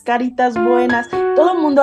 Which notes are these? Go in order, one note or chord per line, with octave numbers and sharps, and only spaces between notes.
F4
G#6
F#4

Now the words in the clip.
caritas buenas. Todo el mundo